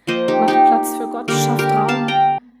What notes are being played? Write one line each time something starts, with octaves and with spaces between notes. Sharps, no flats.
F3 A#3 C5 D#5
D#4 G4
D#4 G4
D3 G3 A#3 G4 A#4
G4 A#4
F5 A5
G5 A#5